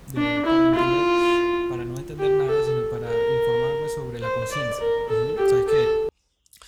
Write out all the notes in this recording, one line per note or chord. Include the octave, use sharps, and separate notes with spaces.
D4
E4
F4
G4
A4
A#4
C5
D5
A#4
A4
G4
A4